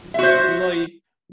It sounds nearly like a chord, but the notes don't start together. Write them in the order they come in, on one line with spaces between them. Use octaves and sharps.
E5 F#4 C5